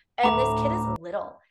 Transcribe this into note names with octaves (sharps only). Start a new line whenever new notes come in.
D2 A2 A3 A#5 B5 D6